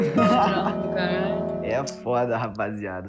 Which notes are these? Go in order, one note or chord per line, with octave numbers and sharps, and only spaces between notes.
E2 F#3 A3 D#5